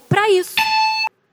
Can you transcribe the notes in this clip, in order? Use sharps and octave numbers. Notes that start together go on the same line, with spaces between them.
A5